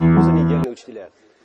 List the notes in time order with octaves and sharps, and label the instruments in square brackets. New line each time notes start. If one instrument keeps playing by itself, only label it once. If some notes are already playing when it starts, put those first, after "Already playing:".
Already playing: [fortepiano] E2
E2